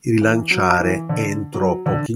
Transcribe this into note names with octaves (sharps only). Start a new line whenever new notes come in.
E3
F#3
E3
D3
F#3
D3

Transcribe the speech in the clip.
rilanciare entro pochi